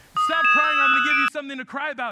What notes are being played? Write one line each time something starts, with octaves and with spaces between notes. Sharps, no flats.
D#6
G#6
E7
E6
F#6
E6
D7